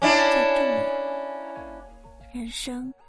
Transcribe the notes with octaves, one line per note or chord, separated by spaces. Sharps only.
C#4 D4 E4